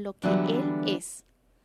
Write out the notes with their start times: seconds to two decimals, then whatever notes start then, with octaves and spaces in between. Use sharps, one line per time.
0.23 D3 E3 F#3 G3 B3 D4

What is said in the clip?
lo que él es.